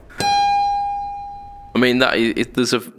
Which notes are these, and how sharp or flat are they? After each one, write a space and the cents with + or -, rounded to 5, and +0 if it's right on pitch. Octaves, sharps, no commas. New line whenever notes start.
G#5 -45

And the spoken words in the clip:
I mean that is, there's a,